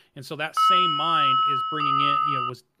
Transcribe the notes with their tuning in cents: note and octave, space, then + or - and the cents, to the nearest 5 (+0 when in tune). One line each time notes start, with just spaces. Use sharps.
E6 -30
D#6 -20